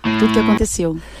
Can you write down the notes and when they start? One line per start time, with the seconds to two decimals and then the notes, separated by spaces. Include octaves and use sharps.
0.06 A2